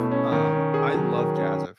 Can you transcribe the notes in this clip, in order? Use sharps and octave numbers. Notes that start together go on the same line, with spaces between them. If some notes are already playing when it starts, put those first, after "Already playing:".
Already playing: B2 A3 C#4 E4
C#4
D#3
C#4
G#4
F#3
D#3
C#4